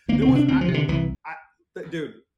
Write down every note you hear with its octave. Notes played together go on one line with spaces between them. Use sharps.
D2 A#3
C4
C3
D4
D2 C4
F3
C3
D3
C2 E3